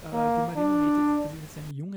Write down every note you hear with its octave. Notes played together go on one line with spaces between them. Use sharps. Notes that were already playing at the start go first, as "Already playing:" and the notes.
A#3
D4